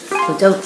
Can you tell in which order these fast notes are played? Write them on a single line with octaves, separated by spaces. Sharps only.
G4 G#5 C6 F5